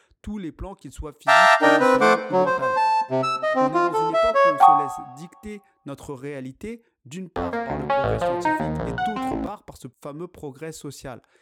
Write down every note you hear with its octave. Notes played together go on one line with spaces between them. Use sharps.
E5 F5 G5 A5 A#5 D6
D4 D#4 A#4 G5
C4 B4
A3 C5 F#5 D6
F#3
C5
C5
A5
C3
E6
D#5
C4
F4
A4
E5
C#5
F#5 G5 A5 C#6 D#6
F2
A#3
D2
C#4
A1
F3
D#4
D#2
A#1
F#5
C4
A1